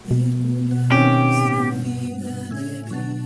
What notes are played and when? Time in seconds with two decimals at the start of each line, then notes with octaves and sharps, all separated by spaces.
0.11 B2
0.92 D#3 C4 C#4 G4